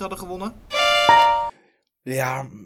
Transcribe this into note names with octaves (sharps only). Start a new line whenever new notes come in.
D5 F5
A#5